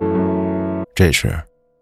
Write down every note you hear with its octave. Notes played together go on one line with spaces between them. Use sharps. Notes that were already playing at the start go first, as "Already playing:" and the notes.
Already playing: F#2 E3 A3 E4 A4
F#2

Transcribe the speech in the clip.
这时，